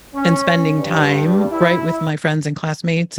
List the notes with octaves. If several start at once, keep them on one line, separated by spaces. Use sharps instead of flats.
C#4
G2
E4